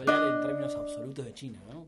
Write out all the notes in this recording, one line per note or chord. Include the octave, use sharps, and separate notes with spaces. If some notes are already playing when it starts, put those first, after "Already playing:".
D4 D#5